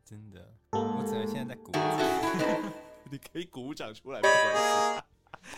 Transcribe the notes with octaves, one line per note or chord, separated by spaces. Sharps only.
G#2 A#3 G4 A4
G2 D#3 G3 A3 F#4 G#4
C#4 E4 F#4 G#4 A4
E4 F#4
A2 G#3 C4 D#4 B4
G4 C#5 D#5 B5
A#3 G#4